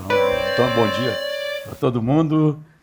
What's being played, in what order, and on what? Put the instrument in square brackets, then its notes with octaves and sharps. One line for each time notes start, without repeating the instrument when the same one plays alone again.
[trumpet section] C4 [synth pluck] B4 [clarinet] C#5 [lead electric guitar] D5